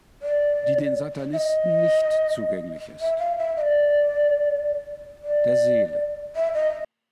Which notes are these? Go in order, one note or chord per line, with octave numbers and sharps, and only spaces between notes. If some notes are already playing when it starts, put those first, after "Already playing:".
D5
E5
D#5
E5
F5
E5
D#5
D5
D5
E5
D#5